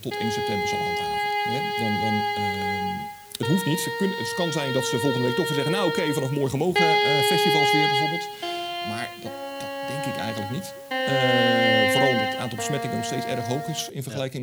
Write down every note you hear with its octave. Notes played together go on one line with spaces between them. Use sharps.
G#4
A#4
G#4
F4
C#4
C4
A#3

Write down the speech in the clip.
tot 1 september zal handhaven. Dan, dan, uh, het hoeft niet. Het kan zijn dat ze volgende week toch weer zeggen... nou oké, okay, vanaf morgen mogen uh, festivals weer bijvoorbeeld. Maar dat, dat denk ik eigenlijk niet. Uh, vooral omdat het aantal besmettingen nog steeds erg hoog is... in vergelijking ja.